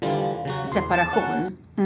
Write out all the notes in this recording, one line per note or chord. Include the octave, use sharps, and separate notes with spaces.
D3 E3 G3 F4
C#3 F#3 F#4
E2 C6
A5
F#3 C#4 F#5